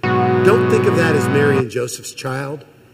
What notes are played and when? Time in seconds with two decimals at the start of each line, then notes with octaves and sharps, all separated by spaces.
0.03 G#2 B2 F#3 F#4